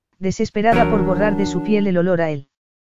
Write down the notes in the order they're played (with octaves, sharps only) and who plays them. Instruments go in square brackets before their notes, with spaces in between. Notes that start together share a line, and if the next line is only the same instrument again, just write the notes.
[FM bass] C2 [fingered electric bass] E3 [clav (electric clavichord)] F#3 A#4 [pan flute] D4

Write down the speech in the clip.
desesperada por borrar de su piel el olor a él.